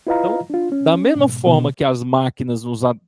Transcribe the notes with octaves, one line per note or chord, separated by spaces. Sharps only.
E4 F4 B4 D#5 F5 A#5
D4 F4
C#4
G#2 B2
B2 D3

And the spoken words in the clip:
Então, Da mesma forma que as máquinas nos,